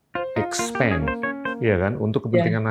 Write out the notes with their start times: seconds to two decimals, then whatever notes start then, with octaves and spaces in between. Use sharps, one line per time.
0.15 F4 C5
0.36 D#4 F4
0.59 A#3 F4
0.75 G4
0.81 C#4
0.91 G#4
1.02 A#3
1.08 C5
1.23 C#4 C#5
1.45 A#3 C5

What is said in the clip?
expand ya kan untuk kepentingan yeah.